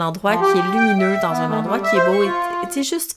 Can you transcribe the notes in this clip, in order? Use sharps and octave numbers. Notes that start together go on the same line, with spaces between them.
F3
G4
G4
G5
E5
B3
A3
G3
E5
C5
C#6
F4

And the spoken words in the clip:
endroit qui est lumineux, dans un endroit qui est beau, et tu sais, juste